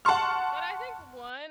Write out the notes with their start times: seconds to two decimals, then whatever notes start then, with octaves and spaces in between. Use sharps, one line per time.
0.05 F#5 A5 C6 C#6 F6